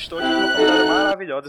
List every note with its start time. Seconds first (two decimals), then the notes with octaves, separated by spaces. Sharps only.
0.19 C4 E4 G4 F#6
0.57 D#4 F#4 A4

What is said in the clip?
Estou aqui com uma convidada maravilhosa,